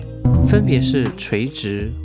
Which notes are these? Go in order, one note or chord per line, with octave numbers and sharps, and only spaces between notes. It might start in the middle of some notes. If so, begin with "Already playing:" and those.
B2
E2
C3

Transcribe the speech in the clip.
分别是垂直